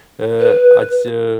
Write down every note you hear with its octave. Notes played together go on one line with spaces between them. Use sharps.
B4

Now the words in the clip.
eh, ať